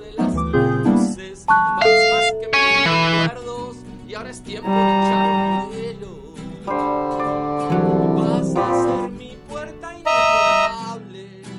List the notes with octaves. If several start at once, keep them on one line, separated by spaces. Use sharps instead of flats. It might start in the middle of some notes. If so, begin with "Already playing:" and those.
F3 F#3 A3 B3 D#4
D2 E3 D6
A#2 C#3 C4 F4 G#4 G6
G3 A#3 B3 D4 E4
A5 C#6 F#6
A4 E5 F5
C#5 G#5
E3
G3 A#5
D3 G3 C5
D5
C2 E3 F#3
A#2 F3 G3 C4 G4
D#5 E5 A#5